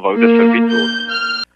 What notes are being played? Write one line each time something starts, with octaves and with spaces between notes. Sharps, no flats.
A#3
G6
F6